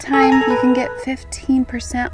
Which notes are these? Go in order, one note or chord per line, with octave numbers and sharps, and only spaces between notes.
A4
G#5
A#5
A4
B4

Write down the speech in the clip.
time, you can get 15%